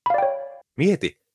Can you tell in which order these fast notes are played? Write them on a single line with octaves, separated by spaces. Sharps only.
B5 F5 D5 G5 C#5